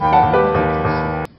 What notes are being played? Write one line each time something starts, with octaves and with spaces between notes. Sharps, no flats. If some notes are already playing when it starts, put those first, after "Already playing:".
Already playing: D#2 G5 B5
F#5 A5
D#2
G4 B4
D#2
D#2